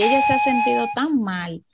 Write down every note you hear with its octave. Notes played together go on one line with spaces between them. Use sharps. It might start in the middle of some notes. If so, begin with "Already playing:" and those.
G#5